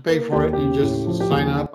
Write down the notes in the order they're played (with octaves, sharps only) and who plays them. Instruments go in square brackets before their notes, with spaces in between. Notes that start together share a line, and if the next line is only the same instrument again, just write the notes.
[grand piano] A#3
D#2 G4
C#3 G4
A2
F3
G4
D#2 G#4